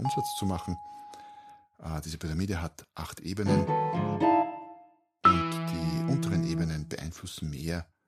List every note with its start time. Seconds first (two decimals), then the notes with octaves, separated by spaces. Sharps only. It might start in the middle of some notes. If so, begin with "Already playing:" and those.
0.05 G#5
3.46 D3 E3 F#3 G#3 B3
3.67 D#3 F#3 A4 B4
3.93 G#2 D3 F3
4.20 D#4 E4 D5 F5 A5
5.25 E3 E6